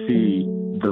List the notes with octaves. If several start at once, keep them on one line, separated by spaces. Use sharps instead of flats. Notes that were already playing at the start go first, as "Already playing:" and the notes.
Already playing: A3
F#3
A3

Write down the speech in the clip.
see the